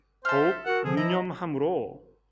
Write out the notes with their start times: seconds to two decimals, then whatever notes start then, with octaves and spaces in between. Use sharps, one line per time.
0.25 A4 C5 E5 C6 F6
0.66 F#4 A#4 F#5
0.85 D3 F3 G#4
0.97 E4 D#5 A#5